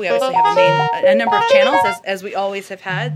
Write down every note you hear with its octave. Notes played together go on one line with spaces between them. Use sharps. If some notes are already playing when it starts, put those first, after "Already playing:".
A#3 C#5
C4
F#5 A#5
G#4
A#4 C#5
F#5 A#5
C#5
F#5 A#5
G#4
A#4
C5 C#5
C5
C#5 F#5 A#5
F5